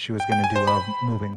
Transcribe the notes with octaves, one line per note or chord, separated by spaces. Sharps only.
G5
G5
G#5
C5
B5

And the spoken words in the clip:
she was going to do of moving